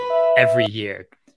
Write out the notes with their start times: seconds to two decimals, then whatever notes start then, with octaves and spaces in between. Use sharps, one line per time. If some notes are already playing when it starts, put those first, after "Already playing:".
Already playing: B4
0.10 E5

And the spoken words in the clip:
every year?